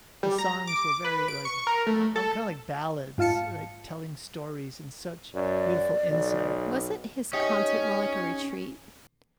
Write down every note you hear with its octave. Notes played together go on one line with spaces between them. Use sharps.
G3
A#5
D6
B4
D7
C#6
A#4
A3
A4
G#2 F4 F5 A5 C#7
F#2 D5
B1
C#4 D#4 G4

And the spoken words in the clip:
His songs were very like I'm kind of like ballads, right? Telling stories in such beautiful insight. Wasn't his concert more like a retreat?